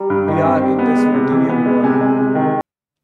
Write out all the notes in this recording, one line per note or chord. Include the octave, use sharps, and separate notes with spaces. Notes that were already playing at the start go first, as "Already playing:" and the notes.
Already playing: G3 A#5
G2
D#3
C4
G3
B3
G#3
C3
E3
B3
G#3
C3 G#5
G#3
C3
D#3